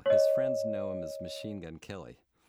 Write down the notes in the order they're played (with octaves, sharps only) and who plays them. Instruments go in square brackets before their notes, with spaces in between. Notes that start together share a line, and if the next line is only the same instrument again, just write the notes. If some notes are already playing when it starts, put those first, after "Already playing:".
[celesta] C#5 D#5